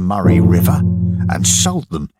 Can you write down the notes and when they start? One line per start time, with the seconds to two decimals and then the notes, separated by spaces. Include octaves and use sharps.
0.24 F#2 A2 F3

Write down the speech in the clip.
Murray River and sold them